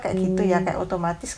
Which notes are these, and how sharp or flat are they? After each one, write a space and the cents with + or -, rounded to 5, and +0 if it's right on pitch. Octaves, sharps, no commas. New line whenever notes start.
F#3 +15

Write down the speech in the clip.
kayak gitu ya kayak otomatis